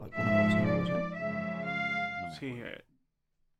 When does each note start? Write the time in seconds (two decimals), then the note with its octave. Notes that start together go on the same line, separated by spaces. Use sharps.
0.16 G#2 F3 G#3 E5
0.66 D5
1.15 F#2 C#3 F3 G#3 E5
1.64 F5